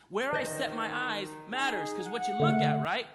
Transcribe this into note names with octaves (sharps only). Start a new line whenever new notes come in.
F#1 D#3 E3 C5 D#5
D#4 G#4
F#5
D3 A3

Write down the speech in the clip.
Where I set my eyes matters, because what you look at, right?